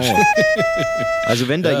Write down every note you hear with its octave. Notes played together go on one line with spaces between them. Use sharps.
G5
G#5
D#5
E5